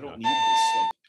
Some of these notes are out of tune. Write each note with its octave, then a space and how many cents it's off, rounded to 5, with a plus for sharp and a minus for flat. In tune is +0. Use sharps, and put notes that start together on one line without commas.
A5 +30